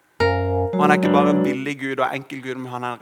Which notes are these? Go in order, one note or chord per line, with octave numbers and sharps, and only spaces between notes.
F#2 A#4 C5 F5 G#5
F#3 G#3 F#4
D4 B4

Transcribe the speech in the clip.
Og Han er ikke bare en billig Gud og enkel Gud, men han er en